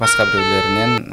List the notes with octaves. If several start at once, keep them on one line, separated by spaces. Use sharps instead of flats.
A#4
A4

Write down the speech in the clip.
басқа біреулерінен